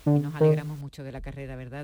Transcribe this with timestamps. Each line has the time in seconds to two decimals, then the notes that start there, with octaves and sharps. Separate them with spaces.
0.06 D3
0.40 D#3